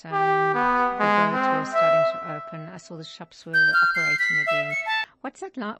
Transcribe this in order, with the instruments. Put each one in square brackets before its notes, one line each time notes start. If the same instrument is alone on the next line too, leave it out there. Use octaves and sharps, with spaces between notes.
[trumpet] G4
B3
G#3
C4
E5
[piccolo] G6
F6
C7
B6
E5
C#7
A5